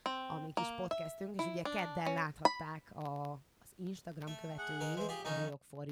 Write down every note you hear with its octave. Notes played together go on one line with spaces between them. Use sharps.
C4
A#3
E5
E4
D4
C#4
B5
A3
G#4 F#5
D#3 A#4
E3 G#3 C5
F4 G4 G#4
F2 D#3 C#4 D#4